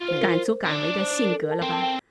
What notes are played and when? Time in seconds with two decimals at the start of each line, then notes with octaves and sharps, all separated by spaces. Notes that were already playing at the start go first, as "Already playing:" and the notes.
Already playing: F4
0.08 C5
0.21 A#4
0.33 C5
0.65 C4
0.69 D4
1.01 C5
1.11 C5
1.21 A#4
1.31 A4
1.42 A#4
1.51 A5
1.62 C4 G5
1.72 A5
1.82 G5